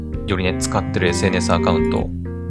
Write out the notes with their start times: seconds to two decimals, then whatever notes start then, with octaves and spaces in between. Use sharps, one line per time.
0.16 A#4
0.44 C3 G4
1.02 G3 F4
1.30 A#3
1.59 G4
1.73 G4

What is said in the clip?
よりね、使ってる SNS アカウント